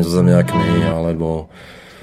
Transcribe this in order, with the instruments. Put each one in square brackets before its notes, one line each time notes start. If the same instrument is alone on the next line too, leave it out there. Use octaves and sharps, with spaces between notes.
[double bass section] C3
[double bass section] G#2 F#3 [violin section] E4